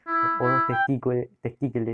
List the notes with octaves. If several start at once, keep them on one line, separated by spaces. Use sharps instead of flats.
E4
E4
G5